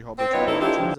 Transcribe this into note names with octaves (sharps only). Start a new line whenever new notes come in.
C4
F#2 B3 D#4 F4 B4 C#5
D#4 E4 A4
G#3 D4 E4 F4 G4
D3 F3